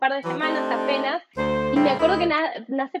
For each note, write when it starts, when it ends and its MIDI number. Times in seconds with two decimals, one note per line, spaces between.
0.24 0.35 52
0.24 0.35 54
0.43 1.11 57
0.43 1.11 60
0.43 1.11 62
0.43 1.11 63
0.43 1.11 67
0.43 1.11 69
1.38 1.75 38
1.38 1.75 72
1.75 1.97 45
1.75 1.97 49
1.75 1.97 55
1.75 1.97 60
1.75 1.97 64
1.99 2.26 38
1.99 2.26 64
1.99 2.26 75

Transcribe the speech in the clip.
par de semanas apenas, y me acuerdo que nace